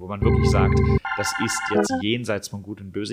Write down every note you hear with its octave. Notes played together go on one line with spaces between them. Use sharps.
D2 G2 C3 A3 G4 C6
G5 A5 C6 F6
G#3 E4 G#4 B4 D#5 F#5
C4 G5